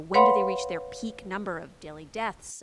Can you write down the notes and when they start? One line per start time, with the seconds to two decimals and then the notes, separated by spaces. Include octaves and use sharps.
0.14 B4 C#5 F5 F#5 B5 C6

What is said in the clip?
when do they reach their peak number of daily deaths